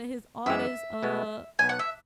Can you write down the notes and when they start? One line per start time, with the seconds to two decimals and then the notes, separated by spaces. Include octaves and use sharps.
0.46 F#2 E3 G#3 E5
1.03 B2 G#3 B3
1.59 B1 B2 B3 G#5
1.69 F#5
1.79 E5